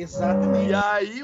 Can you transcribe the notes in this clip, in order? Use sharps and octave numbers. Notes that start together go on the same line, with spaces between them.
G2 C#5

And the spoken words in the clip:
exatamente. e aí,